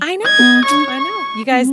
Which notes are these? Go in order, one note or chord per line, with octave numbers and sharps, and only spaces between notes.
D#5 G#6
C#5 C#6
C#6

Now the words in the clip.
I know, mm-hmm. I know. You guys mm-hmm.